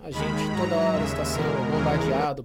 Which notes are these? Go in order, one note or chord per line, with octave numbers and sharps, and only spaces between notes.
D#2 D#3 G#3 B5
G#2 F#3 A#5
D#2 C#3 G#3 E5
E2 B2 G#3 A#4
D#2 C#3 E3 G#3 A#4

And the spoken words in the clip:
a gente toda hora está sendo bombardeado